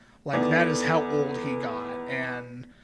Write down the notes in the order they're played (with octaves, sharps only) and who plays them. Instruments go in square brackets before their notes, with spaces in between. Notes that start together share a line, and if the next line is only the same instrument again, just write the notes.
[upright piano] E2 D#3 [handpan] B3 D5 [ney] A4 [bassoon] B4